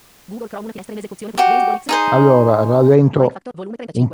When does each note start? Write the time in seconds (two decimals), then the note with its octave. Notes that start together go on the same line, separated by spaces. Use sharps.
1.38 F#4 G4
1.89 D#4 G#4 C5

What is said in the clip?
Google Chrome, una finestra in esecuzione. Baseball X. Allora, rallento un 35.